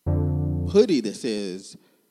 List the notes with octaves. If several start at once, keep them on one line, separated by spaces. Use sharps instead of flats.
F2 D3